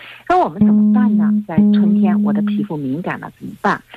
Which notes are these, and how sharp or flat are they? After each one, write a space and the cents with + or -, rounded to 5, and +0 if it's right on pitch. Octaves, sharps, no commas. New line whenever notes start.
G#3 +25
G#3 -5